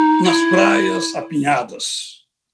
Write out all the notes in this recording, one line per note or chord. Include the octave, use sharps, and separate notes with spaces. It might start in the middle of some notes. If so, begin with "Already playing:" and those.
Already playing: D#4
E4